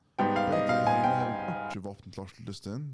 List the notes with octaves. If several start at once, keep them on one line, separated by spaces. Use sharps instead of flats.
G#2 G3 B3 G5
F5
D#5
F5
G#5
G5
G5